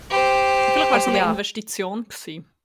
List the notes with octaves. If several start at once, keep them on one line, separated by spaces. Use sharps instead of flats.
G4 C5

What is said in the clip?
Vielleicht war es Aber eine ja. Investition gewesen.